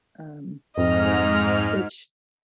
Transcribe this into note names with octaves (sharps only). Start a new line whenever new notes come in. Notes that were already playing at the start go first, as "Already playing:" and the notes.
F2 G#2 D#5 F6